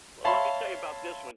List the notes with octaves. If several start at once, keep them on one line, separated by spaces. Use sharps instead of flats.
C#5 E5 F5 A5 B5 C6